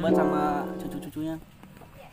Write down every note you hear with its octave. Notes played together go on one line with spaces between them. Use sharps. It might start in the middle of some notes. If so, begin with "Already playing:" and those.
F#3 D#4 E4 F#4 A4 C5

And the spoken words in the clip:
Mm-mm. banget sama cucu-cucunya.